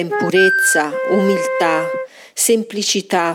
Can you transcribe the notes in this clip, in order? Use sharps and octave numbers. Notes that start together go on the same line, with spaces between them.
G#4
G6
C5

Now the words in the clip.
in purezza, umiltà, semplicità,